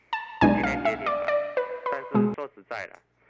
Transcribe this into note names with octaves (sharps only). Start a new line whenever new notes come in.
A5
B1 B2 G#3 D4 G#5
F5
E5
D5
D5
B4
B4
B2 G#3 G#4